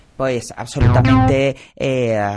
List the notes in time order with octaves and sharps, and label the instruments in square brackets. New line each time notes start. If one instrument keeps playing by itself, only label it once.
[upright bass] A#1 G2 [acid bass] B2
[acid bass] C4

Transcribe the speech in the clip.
pues absolutamente eh,